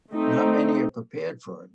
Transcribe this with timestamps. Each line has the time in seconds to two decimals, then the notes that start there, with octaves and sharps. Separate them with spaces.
0.13 A3 C4 D#4